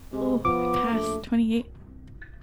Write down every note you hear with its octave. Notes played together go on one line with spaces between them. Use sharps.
C3 G#3
F3 B3 D6
A#1 A3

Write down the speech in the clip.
Oh, I passed 28.